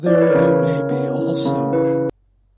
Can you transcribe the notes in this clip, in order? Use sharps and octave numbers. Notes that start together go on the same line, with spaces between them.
E3 D5
C#5
B4
C#3 A#4 C#5
C#3
B3
E3
C#3
E3 B4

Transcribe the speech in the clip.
there you may be also.